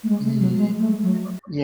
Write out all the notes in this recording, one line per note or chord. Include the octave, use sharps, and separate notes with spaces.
A3
G#3
A3
F#3
G#3
A3
F#3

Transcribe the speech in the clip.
y, y